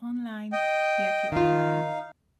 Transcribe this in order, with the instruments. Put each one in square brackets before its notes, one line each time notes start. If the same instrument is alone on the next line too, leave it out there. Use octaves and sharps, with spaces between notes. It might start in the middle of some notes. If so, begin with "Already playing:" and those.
[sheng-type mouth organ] D#5 G5
[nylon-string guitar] D#3 F4 [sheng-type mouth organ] D#4 F5